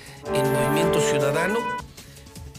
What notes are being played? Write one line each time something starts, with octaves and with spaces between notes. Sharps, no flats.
D3 A3 D4 G4
A4
B4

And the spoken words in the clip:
en Movimiento Ciudadano,